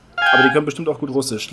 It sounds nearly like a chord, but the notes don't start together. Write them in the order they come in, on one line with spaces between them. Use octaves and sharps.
F5 G#5 G5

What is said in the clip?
Aber die können bestimmt auch gut Russisch.